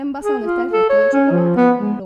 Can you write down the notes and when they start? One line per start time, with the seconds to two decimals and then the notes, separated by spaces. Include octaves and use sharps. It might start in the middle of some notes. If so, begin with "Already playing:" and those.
0.23 G#4
0.44 F4
0.73 A4
0.90 C#5
1.13 C#4
1.31 F3
1.56 B3
1.79 G#3